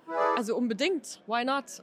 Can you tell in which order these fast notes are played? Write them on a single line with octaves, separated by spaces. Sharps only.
E4 B4 G#4 D5 A4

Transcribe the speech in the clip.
also unbedingt, why not?